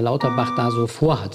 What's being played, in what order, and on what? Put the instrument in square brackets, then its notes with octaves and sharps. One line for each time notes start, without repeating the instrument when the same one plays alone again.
[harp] B3 A#5 [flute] D6